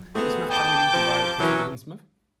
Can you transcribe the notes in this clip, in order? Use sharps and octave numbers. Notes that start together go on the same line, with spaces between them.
A3 B3 C4 F#4 G#4
E2 D#5 G5 A5 D6 G6
C3 F3
E3 F#3 C#4 E4 A#4